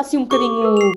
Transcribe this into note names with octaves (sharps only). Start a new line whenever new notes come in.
G4 A4 A#4 C#6 D6
A#4 B4 E6
C7 F7